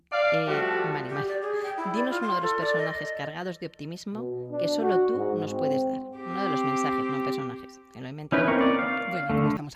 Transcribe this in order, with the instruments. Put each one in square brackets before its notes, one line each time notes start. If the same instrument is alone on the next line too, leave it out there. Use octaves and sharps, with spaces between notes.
[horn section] D5 F5
F3 G3 A3 F#4
[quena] G4
D5
G#4
G5
E4
D5
F4
C6
A4
D5
D#5
[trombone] B2
D4
F#4
G#2
C4
[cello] C4 G4
[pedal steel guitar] C#4 D#4 E4 B4
A#3 C4 A#4 A#5 C#6
D5
F5
D3 A3